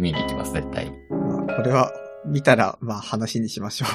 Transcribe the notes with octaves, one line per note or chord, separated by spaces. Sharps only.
C#2 C4 D#5 B5 B6 F#7
C#3 E3 G3 C#4 D4
G#4 C#5 D#5 E5 F6 D#7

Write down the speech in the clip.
見に行きます、絶対。まあ、これは、見たら、まあ話にしましょう。